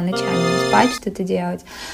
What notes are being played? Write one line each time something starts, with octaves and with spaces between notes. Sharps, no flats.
C3 A#3 D#6 A6 C7